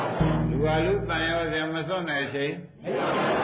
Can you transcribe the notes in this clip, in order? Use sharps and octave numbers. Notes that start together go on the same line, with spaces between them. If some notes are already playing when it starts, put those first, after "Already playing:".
A#1 A#2 D#3